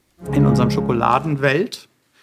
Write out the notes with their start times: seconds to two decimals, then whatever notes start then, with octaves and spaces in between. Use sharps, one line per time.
0.23 C#2 C#3 F3 G#3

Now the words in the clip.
in unserem Schokoladenwelt.